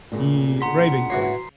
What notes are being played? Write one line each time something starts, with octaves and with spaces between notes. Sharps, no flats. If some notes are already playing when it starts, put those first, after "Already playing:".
D2 A#2 C#3
F#5 A#5 C6 B6
E3 F#4 C#5 C7